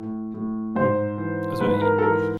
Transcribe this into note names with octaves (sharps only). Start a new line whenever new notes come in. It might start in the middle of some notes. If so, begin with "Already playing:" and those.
Already playing: A2
A2
G#2 C5
E3
G#2 B4
B4
A#4
A4
E3 A#4